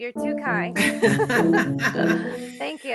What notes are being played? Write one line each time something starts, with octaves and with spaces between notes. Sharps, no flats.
A3 D4
F3
A3 D4
C#3
F3 G#3 B3 E4
C#3
F3 G#3 B3 E4
B3